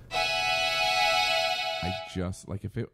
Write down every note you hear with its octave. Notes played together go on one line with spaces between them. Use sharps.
E5 F#5 G#5